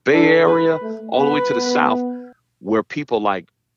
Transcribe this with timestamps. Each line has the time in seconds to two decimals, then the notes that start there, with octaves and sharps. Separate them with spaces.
0.12 D4 A4
0.47 B4
0.82 A3
1.16 B3 B4
1.50 B3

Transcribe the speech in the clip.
Bay Area all the way to the South, where people like